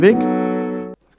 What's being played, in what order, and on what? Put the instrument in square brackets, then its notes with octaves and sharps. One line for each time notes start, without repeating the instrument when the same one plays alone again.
[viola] F#3 A4 [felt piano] B3 D#4